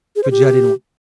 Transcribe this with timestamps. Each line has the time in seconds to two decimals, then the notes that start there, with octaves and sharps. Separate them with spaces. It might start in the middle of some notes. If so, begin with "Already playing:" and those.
0.16 G#4
0.23 C5
0.31 G4